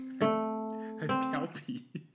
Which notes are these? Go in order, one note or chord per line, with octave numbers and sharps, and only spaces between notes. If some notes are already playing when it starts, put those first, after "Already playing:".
Already playing: C4
A3
C4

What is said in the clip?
很。很调皮，